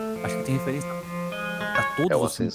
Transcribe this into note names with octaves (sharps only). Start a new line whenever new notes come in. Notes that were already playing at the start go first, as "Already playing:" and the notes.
Already playing: A3
F3
F3
F3
F3
G#3 D#5
G#3
C#5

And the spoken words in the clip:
Acho que tem referência a todos É uma os filmes.